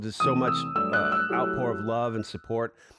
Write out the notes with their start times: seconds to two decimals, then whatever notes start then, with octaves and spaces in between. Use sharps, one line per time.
0.20 E2 C3 E3 A3 C4 D#6
0.47 E6
0.75 G2 F#3 A3 E6
0.93 F#6
1.12 E6
1.30 F#3 A3 E4 G4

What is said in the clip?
Just so much uh, outpour of love and support.